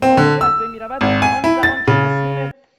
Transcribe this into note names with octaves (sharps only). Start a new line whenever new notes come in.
C4
D3
E6
G#1
G#5
E4
A6
C#3